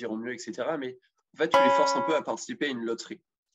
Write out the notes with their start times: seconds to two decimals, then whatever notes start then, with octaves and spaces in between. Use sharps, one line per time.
1.54 C#4 B5